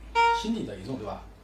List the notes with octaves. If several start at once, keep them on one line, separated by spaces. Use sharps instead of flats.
A#4